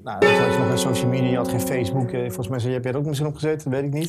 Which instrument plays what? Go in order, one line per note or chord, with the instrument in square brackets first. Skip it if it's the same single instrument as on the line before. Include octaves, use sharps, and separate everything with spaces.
[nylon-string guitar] F#3 [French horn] C4 [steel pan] G#4 [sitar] A4 B4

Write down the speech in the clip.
Nou, toen had je nog geen social media, je had geen Facebook. Eh, Volgens mij heb je er ook misschien op gezeten, weet ik niet.